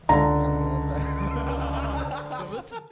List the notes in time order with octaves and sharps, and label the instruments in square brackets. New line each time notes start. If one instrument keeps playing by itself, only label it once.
[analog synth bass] C#2 [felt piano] D3 A#5